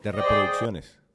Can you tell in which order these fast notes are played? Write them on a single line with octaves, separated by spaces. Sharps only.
D#5 D5 G5 C5 G#4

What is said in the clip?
De reproducciones.